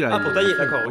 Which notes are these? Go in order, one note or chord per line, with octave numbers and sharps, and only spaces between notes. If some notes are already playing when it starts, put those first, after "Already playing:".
Already playing: G#4
A#6
D4 F6 G#6
D#4 F6 G#6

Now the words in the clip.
Là, ah, pour tailler, d'accord.